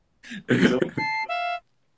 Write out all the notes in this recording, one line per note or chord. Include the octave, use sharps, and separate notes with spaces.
A5 C7
E5 F5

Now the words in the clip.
So.